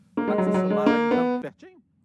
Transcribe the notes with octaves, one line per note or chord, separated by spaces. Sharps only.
A#3
G#3
F#3
G#3
F#3
G#3
A#3
B3